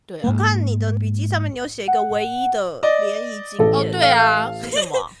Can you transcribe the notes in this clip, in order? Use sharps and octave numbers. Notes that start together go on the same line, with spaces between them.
G#2 G#3 A#3
F#5
D5 D#5
A1 A4
F5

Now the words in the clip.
对、啊，我看你的笔记上面你有写一个唯一的联谊经验哦，对啊，是什么？